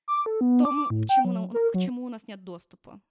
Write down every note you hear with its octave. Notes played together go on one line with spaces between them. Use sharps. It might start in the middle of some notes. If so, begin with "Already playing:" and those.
D6
A4
B3
D6
A2
G5
F#3
A#4
F#3